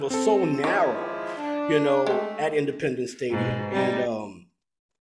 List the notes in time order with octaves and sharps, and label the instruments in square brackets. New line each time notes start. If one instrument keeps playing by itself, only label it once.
[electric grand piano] C4 A4
[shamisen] D#3 C#4 [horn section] F3 G#3 E4 [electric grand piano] D6 G#6
[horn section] D4
[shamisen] G#3 G4 [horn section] A3
[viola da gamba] G#2 B2
G3 D#4